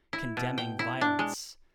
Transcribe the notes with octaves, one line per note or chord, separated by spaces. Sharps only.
E4
B2
G5
E4
D4
G#3